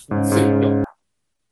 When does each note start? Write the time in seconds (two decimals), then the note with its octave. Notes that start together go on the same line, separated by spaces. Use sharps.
0.10 G#2 C#3
0.32 G#2
0.53 G#2